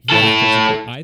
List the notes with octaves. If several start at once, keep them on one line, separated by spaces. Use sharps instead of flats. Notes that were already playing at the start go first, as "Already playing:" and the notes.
E4 A4